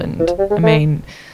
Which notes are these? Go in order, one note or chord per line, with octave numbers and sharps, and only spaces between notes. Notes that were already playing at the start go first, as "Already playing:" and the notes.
E3
F3
G3
G#3
A3